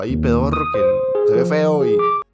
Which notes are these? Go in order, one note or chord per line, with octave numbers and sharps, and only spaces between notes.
D#2
D#6
C5
G#4
F3
G#4
D6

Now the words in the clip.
ahí pedorro que se ve feo y